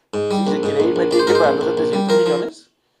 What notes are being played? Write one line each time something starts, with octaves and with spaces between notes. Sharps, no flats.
G#2
G3
A#1
G#2
A#1
A#1
A#1 D5
C5
G#2 A#4
C5
A#1
A#1
A#1
G3
F3 A#4
F3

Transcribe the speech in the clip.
Si se quiere ir, me tienen que pagar los 700 millones.